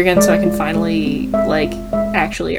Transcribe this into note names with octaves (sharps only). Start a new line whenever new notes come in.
G#3 D5
F4
G#3
C4
G#3 E5
F4
G#3 E5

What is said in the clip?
again so I can finally, like, actually